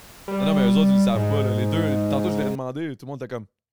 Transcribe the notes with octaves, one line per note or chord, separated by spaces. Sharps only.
G3
G#2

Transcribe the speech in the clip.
Non, non, mais eux autres, ils le savent pas. Là. Les deux, tantôt, je leur ai demandé, tout le monde était comme,